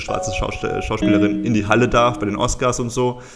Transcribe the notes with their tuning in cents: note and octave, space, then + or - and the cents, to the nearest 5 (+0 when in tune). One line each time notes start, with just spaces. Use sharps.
C#5 +0 F#5 +0
F#3 +45 D#4 +0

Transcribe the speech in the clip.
schwarze Schauste- Schauspielerin in die Halle darf, bei den Oscars und so.